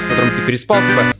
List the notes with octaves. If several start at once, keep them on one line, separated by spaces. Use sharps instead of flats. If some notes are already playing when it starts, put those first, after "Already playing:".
Already playing: F3 G#3
D#4 D#5
B2 B3 D4 F4
G3 G4